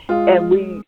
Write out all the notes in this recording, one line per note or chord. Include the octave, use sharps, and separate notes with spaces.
G#3 F4